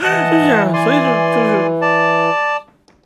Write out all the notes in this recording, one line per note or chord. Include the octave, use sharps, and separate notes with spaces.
E3 D#5 F#5 A5
D5 G#5 C6
D5 A5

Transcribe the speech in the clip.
就是这样。所以就就是